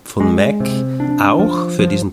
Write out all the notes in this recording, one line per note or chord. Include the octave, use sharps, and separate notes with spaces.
G#3
C3
D4
F3
F3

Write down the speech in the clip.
von Mac auch für diesen